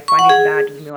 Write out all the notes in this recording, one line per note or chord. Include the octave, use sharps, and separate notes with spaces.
C#6
F#5
G#4